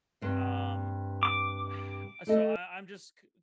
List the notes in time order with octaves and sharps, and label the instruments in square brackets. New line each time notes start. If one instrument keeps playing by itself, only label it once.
[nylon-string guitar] G2 C3
[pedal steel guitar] D6
[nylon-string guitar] A3 A4 D#5